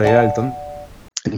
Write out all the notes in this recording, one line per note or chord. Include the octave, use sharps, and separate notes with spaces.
D5 F#5 G5 A5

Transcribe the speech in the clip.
de Dalton, en